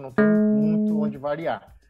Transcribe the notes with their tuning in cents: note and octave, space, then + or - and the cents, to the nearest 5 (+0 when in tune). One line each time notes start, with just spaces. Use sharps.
G#3 +40